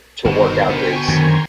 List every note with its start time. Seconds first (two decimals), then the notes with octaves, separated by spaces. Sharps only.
0.25 G1 B2 D#3 A#4 C5
0.69 B2 D3 B3 G5 G#5 C#6
1.08 F#2 D3 D#3 A#5 C6 G#6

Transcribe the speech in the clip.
to work out his,